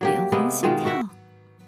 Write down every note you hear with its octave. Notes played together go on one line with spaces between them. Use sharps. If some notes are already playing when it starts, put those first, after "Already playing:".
F#3 A#3 G4
C3 G#3 A#3 B3
B2 D#3 G#3 F4
F#4 A#4 E5 F#5